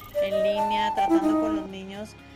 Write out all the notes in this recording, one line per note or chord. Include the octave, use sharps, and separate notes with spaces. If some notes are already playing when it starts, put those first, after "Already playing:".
D5
D#5
A5
G5
E4
D#4